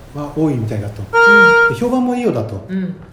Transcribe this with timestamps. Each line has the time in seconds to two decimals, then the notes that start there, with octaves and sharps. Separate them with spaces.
1.14 A#4 F6